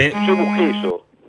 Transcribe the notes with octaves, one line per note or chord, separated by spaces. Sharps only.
G#3